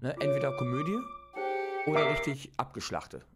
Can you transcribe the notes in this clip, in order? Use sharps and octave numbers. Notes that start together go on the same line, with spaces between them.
F4 C#5 D6
D#4 G4 G#4 C5 C#7
A#4 E5 D6 C7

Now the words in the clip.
Ne? Entweder Komödie oder richtig abgeschlachtet.